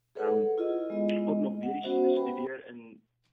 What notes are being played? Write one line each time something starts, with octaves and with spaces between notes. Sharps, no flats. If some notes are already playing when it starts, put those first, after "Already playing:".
G#4 A4 B4 C#5 F#5
E4 F4 G#4 D#5
G#3 B3 D#5
F#5
B3 C#4 F#4 C5 E5 F#5
G4 B4 G5 B5